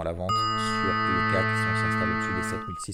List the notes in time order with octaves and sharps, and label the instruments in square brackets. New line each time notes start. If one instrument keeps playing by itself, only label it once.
[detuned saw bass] A2 [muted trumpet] A3 [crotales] D#6